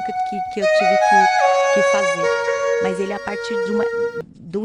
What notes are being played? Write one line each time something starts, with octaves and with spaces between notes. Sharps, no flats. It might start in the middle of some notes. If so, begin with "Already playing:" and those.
Already playing: F#5
D#5
F#5
G#5
F#5
C#5
A#4
C#5
A#4